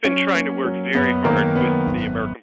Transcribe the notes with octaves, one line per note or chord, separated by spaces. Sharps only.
F#3 C#4 C#5
A#3
F#3
F#2 B3 B4
D#3 A#3 A#4
F#2 B3 B4
G#1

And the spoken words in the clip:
been trying to work very hard with the American